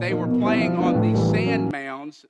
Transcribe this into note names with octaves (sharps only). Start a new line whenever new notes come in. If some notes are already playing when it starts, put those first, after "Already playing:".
Already playing: A#2
F3 A#3 D#4
B2
G3 C4 E4
F3
G#3 B3 D4 F4
A2
E3 G3 A#3
F#3
A#3 C#4